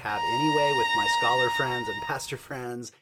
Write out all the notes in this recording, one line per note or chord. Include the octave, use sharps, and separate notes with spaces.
A#5 A#6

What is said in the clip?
have anyway with my scholar friends and pastor friends.